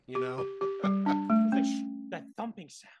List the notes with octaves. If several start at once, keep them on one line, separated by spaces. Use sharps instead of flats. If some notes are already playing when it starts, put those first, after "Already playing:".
G4
G4
G4
G3
D4
A3
C#4